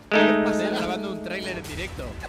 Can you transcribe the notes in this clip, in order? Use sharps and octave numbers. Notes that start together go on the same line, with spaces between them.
G#3 A3 D#4